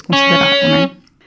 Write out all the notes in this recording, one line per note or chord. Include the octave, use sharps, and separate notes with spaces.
C#4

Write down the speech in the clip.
consideraram, né?